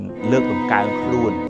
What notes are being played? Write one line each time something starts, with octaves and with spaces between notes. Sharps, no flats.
B3 D#4